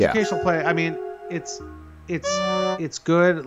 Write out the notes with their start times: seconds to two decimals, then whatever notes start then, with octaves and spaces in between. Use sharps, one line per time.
0.20 F#4 G#4 F5
1.60 D#2
2.25 F#3 D5